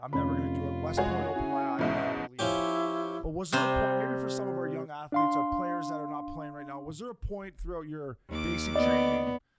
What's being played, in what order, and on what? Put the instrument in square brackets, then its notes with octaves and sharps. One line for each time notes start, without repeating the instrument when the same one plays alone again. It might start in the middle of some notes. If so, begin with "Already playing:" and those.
[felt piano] F1 C#4 B5 [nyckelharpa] F4
[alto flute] G#3 [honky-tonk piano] F#4 G#4 C#5
[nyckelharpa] C#4 [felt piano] E4 [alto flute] G#5
[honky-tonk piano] E2 G#2 B2 [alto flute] E5
[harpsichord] F3 C#4 G4 [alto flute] E4
[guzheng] C3 G3 C5
[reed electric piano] D4 F5 C6
[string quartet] D#2 D6
[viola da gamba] B3 [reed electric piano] D5 [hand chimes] D#5